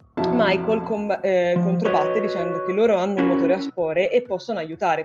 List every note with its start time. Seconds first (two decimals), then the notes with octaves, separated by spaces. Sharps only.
0.17 A1 F2 B2 F#3 E4 A5
1.56 F3
1.85 F#4 B4 C#5 D#5
3.18 C#4 E4 F#4 A#4